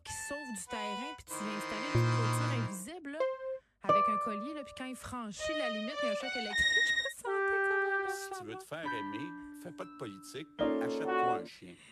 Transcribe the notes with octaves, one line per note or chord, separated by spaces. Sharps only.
A5
B4 F#5
D#3 E3 C5
A#2
C5
D5
D#5
D5
F#5
A#6
G4
D4 B5 G6
E6
A#3 C#4 D#4 F4 A4 D5 G7
F#4